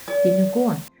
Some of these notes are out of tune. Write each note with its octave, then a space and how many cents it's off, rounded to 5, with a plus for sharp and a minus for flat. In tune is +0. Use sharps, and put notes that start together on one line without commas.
D5 -45